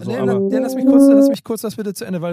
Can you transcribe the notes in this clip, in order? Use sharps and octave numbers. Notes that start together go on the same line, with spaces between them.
G3
C4
C#4